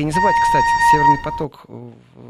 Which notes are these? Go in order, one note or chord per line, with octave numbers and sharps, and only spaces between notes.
A#5